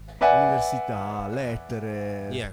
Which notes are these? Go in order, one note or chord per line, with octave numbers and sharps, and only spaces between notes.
B4 D5 E5 F#5 G#5